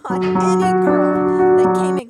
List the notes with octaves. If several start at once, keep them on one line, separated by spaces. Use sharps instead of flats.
F#3
F#3
F#4
D4
F#4
F#4
F#3